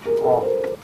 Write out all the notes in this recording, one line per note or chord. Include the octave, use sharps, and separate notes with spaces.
G#4 A#4
A4 B4
A#4 C5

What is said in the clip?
哦，